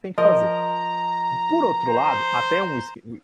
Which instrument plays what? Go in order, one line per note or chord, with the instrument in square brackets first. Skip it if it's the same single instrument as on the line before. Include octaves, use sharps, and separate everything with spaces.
[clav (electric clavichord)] F3 A#4 [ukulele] D#5 [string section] A#5
[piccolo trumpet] C5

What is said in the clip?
tem que fazer. Por outro lado, até um isso,